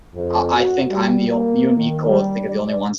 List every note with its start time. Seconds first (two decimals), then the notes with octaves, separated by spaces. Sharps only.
0.14 F2
0.55 F#4
0.90 G3
1.28 A#3
1.76 D#3
2.06 G3
2.48 D5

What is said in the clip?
I I think I'm the you and me, Cole, I think are the only ones